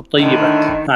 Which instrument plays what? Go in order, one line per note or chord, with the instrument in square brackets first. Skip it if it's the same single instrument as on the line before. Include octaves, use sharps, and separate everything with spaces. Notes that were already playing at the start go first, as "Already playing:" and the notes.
[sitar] A2 D3 [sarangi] D#3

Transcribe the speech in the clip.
الطيبة مع